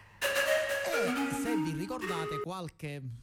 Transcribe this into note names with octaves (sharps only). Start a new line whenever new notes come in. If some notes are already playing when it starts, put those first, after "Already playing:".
C#5
C#5
D#5
C#5
A#4
B3
C#4
D#4
F#4
G#4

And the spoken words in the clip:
E se vi ricordate, qualche